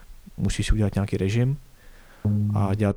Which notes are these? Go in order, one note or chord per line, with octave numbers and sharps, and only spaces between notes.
G#2